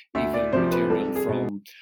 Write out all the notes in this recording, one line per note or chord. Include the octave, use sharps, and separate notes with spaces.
D2 E5
D5
C3 F3 C5
B4
C2 A4
G#4
B2